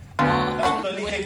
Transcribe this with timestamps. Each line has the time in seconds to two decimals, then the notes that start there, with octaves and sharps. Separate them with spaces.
0.19 D2 B3 F4
0.63 A3 D4 F#4